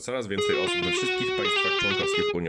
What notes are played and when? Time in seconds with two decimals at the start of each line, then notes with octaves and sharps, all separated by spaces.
0.38 G#4
0.53 F#4
0.68 F4
0.82 F4
0.97 F#4
1.45 G#4
1.56 G4
1.79 F4
1.91 F#4
2.03 G4
2.14 G#4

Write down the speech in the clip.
coraz więcej osób we wszystkich państwach członkowskich Unii